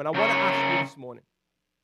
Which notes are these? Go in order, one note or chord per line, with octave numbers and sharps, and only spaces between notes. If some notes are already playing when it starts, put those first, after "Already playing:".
C#3 A#4 C#5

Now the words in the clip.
And I want to ask you this morning